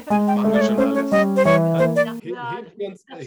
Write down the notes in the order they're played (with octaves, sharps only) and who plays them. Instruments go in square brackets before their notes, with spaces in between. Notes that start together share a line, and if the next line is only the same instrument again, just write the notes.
[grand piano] G#3 [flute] G#5
[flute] G5
[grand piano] A3
[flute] D5
C#5
[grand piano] C#4 [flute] C5
[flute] C#5
[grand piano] G3 [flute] D#5
[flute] C5
[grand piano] E3 [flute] C#5
[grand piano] A#3 [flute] C5
[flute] D5